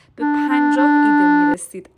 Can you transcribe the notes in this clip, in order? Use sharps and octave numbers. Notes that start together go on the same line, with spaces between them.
D4
D4
D4